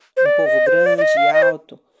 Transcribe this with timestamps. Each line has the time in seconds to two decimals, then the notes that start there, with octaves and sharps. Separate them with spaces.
0.17 C5
0.26 D5
0.46 D#5
0.67 C5
0.86 D5
0.98 D5
1.02 D#5
1.17 F5
1.33 D#5
1.42 C5